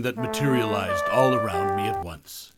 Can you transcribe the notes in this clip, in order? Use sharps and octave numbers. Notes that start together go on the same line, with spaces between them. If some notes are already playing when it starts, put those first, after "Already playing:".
A3
D5
G4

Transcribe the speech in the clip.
that materialized all around me at once.